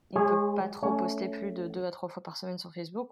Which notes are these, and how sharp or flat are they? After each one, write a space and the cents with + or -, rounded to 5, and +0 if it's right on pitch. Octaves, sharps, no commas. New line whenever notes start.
G#3 +0 G#4 -35 C#5 -20
A3 +0 C#4 +15 C#5 +0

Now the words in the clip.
on peut pas trop poster plus de deux à trois fois par semaine sur Facebook,